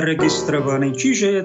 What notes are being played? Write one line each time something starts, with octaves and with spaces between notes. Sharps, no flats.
D#2 F3 G3 F#4 A#4 B5
G3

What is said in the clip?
registrovaní. Čiže je